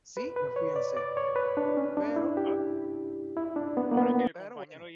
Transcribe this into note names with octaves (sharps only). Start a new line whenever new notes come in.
B4
B4
C#5
D5
D5
C#5
B4
D4
C#4
D4
E4
G4
E4
D4
B3
A#3
B3